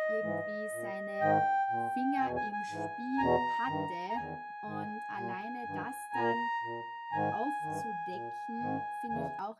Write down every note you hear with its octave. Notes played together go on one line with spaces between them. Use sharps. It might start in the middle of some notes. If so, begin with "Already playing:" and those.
Already playing: D#5
G#2 E3
A#2
G#2 D#3 G5
A#2
E2 B2 G#5
G#5
G#5
G#2 E3
E2 B2 A#5
G2 D#3
A#5
E2 D#3 G#5
G#2 D#3
A#2
G2 D#3
A#2 A#5
A#2
G#2 D#3 G#5
G2 D#3
A#2
G#2 D#3
E2 C#3 E3 G#5